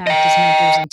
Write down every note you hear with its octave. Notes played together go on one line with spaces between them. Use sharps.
D#5 G5